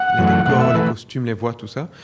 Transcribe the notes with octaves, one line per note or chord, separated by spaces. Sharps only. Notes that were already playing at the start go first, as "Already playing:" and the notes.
Already playing: F#5
F#2 E3 A3
B2 A3 F#5
E5
E3 A3 B4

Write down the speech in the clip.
Les décors, les costumes, les voix, tout ça.